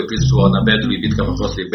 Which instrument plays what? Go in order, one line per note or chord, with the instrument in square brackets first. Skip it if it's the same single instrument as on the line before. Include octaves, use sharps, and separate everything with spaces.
[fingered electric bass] C2 C3 E3
G3
F#3
A3
B3
A1 G2 D3 A3
C4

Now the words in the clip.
je prisustvovao na Bedru i bitkama poslije